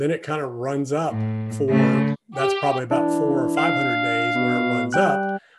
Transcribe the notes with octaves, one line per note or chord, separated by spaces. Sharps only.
A2
C#3 A3
G4
E3 D4
F5
B2
G3 G5 F#6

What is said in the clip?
then it kind of runs up for, that's probably about four or 500 days where it runs up.